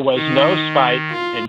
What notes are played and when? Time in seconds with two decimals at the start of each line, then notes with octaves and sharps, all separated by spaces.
0.15 D#3 D#4
1.11 F4